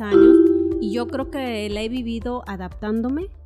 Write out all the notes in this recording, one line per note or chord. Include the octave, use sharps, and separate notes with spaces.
E4 F4 G4